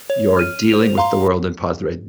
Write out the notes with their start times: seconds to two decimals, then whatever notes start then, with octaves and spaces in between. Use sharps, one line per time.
0.10 C#5
0.37 F6 D#7
0.70 C5 F7
0.98 F5 A#5 C6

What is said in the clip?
your dealing with the world in positive way.